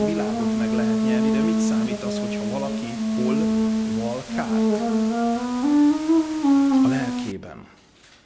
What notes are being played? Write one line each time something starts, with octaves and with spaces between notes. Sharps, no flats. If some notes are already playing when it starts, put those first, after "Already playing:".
Already playing: G#3
A3
A#3
A3
G#3
G#3
A3
A#3
A3
A#3
A#3
A3
G#3
A#3
A3
A#3
B3
D4
D#4
E4
D#4
C#4
C4
B3